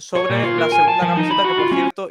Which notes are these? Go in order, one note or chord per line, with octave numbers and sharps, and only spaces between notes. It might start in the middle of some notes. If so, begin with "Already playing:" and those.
C#5
A#2
F4
A#4
G#5
A5
F3
D#4
B5
F#4
F4
C#4